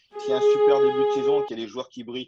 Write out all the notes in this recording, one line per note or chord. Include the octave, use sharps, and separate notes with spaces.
G#4